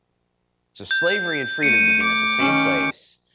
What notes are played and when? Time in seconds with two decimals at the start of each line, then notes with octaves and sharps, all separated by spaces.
0.91 G6
1.63 A3 C#7 D#7
2.04 D6
2.39 D#3 C#4